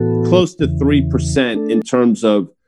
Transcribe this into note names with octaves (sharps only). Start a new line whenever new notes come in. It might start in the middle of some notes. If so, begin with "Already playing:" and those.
Already playing: A2 E3 B3 F#4 A4
E2 C#3 E3
A3 D4 A4